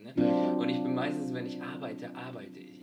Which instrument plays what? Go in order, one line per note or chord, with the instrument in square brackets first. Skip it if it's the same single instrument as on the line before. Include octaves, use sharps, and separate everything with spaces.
[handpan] F#3 C4 D4 F4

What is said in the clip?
Ne? Ja, und ich bin meistens, wenn ich arbeite, arbeite ich.